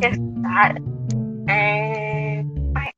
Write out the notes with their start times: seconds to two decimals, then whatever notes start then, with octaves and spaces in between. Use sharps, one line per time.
0.12 A#2
0.36 A#3
0.63 D3
0.86 B2
1.08 A3
1.46 D3
2.13 D3
2.56 C#2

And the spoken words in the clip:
guess that, and I,